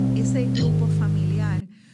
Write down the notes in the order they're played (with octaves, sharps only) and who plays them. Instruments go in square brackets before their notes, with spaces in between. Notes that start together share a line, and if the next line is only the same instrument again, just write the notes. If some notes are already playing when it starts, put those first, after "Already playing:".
Already playing: [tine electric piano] B2 G3 C4
A1 G#2 D#3